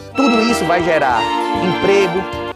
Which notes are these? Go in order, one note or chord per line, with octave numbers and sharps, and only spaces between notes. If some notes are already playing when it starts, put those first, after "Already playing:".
A#3 E4 G4 E6
A#3 D4 F4 A4 A#5
G5
A#3 D4 F4